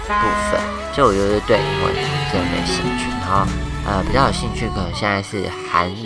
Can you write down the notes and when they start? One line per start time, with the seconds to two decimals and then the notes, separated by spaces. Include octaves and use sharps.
0.08 G#3
1.54 G4 A#5
1.95 A4 F#5
2.34 F3 C4
2.69 F#4
2.85 B3
3.36 D1 B1 F#3 D4